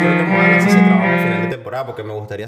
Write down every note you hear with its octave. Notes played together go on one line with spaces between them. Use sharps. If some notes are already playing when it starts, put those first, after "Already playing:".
Already playing: D#3 F3
F3 G3
F#3 G#3
F3 G3